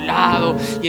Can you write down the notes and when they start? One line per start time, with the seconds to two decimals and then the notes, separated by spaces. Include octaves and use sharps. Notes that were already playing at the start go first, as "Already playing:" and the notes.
Already playing: E2
0.11 A#3
0.32 C#3
0.53 A3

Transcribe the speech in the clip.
lados, y